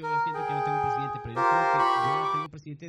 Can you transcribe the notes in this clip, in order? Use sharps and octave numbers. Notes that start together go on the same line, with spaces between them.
A#4
G#4 G5
F4 G4 A#4 C5
G4 B5 C#6
D6